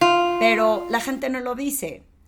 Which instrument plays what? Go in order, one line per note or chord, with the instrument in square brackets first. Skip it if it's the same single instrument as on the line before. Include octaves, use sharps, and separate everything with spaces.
[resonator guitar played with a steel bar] F4